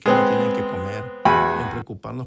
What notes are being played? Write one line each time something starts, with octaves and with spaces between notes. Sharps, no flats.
G#3 B3 C4
E2 F#4 G#5 B5